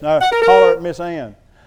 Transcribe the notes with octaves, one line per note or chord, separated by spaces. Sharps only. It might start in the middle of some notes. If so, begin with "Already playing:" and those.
F#5
A#4
A#4